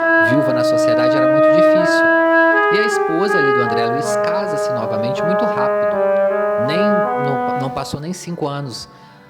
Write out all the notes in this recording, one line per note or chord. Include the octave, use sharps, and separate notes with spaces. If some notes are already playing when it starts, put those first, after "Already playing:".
Already playing: E4
D#4
E4
G#4
G4
G#4
A#3
G#3
G#3
G3
G#3
G#3
G3
G#3
G#3
B3